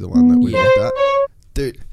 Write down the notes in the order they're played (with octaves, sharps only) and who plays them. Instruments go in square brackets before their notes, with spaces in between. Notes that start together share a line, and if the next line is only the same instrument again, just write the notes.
[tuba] B3
[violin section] C5
C#5